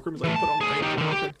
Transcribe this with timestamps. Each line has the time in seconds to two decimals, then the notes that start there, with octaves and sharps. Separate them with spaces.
0.24 E3 A3
0.36 A5
0.61 D2 G#4
0.82 D#4 G4
0.98 D3 D#3
1.11 G4